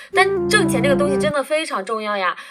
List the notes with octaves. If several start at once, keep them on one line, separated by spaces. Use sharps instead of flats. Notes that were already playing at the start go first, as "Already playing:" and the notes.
E2 C#3 G3 G4
F4
E4
F4
G4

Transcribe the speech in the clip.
但挣钱这个东西真的非常重要呀。